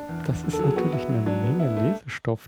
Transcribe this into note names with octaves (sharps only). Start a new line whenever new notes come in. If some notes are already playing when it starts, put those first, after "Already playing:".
Already playing: D4
E2
E2
D3
A4
F#3 G#4
B3 F#4
E4
F#3
F#3 D4
B3
E4
A3